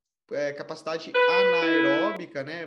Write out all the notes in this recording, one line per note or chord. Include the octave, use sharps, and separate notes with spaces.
B4
E4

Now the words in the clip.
é, capacidade anaeróbica, né?